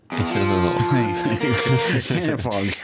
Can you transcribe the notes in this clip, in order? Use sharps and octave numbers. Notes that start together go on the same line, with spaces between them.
E2
F3
A#3